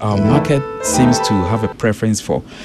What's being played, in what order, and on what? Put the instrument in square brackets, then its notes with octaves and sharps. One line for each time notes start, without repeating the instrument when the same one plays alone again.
[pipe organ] E2 D#3 A3 E4 [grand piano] B4
[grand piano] A4
A4
C5
[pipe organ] D#2 D#3 A3 D#4 [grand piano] B4
[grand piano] G4 G5
A4 A5
B4 B5